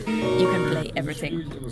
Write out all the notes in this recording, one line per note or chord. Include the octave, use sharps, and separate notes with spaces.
A3 D#4 A#4
B2 C#5 D5
C#6
D3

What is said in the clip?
you can play everything.